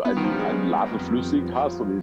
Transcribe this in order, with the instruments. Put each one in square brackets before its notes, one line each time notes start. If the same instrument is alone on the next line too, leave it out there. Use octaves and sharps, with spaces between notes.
[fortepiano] B3 [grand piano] F4
[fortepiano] D#3
F3
[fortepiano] G3 [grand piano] D4
[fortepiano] G#3
[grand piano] B3
G3
F2
F2
F3
F4